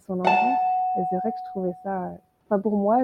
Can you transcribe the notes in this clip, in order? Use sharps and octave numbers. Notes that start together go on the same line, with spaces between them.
F#5 A5